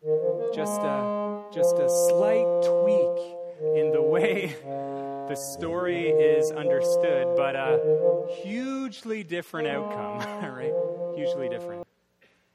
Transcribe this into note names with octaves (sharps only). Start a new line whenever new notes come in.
D#3
F3
A#3
G#3
F3
D#3
C#3
F2
G#2
A#2
C#3
D#3
F3
D#3
D#3
F3
A#3
G#3
D#3
F3
F3
F3